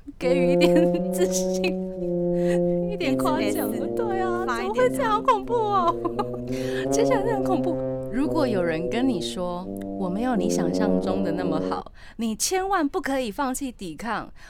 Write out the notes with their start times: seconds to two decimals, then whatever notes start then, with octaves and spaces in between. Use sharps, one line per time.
0.23 F3
0.93 F#3
1.97 F3
3.02 C3
3.36 G#2
3.71 A#2
4.76 C3
5.46 B2
5.80 A#2
6.15 B2
6.49 C3
6.85 C#3
7.20 C3
8.24 B2
8.59 B2
8.94 A#2
9.63 G2
10.34 F2
10.68 F#2
11.03 G2
11.38 F#2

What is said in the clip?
给予一点自信，一点夸奖了。对啊，怎么会这样？好恐怖哦！接下来这很恐怖。如果有人跟你说我没有你想象中的那么好，你千万不可以放弃抵抗。